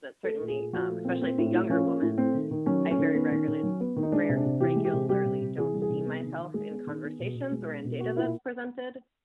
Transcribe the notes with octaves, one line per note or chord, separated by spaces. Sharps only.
A3 A4
A#2
G#4
A#2
F3 F#4
A3
A#2 C4
A#3 C4
A2
A2
F3 C#4
A#3
A2
A3 C4
D#3
D#3
F#3 C#4
A3
C#4
D#3
B3
D#3
D#3
F#3
B3
D#3
D#4
G#3 D4
C3
D4
C3
E3 G4
G#3
G4
C3
G3 G4
C3
C3
E3 G#4
G3
G#4
C3
B3
D#3
D#3
G#3 G#4
B3
D#3
B3
B2
B2
G#3
B3
B2
A#3 F#4
A#2 E4